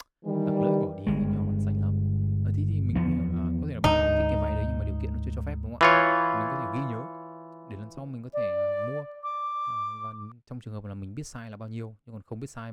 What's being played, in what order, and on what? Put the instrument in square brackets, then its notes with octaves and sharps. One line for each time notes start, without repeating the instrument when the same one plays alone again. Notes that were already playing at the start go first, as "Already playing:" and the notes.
[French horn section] D#3 E3 G3
[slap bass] G1 G#3
E2 F3 B3
[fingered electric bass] D2 G#2 D3 [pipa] D#4
[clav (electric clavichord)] E3 F4 C#5
[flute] D5
D6